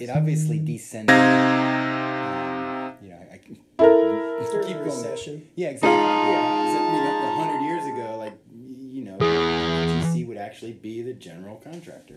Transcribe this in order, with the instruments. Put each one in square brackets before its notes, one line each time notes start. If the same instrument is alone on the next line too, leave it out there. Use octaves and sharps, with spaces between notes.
[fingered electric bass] D#3
[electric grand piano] C3 C4 D#4 F5 G#6 A#6
[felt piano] E4 A4 A#4
[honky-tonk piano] G#3 F4 [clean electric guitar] D#4 [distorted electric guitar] A5 C6
[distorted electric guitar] E2 E3 [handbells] G#4